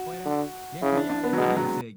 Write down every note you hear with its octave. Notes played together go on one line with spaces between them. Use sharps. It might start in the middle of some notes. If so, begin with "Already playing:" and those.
Already playing: F#4
D3
C#3 E4
D4
D4
B3
F#3
B2 G#3
F#3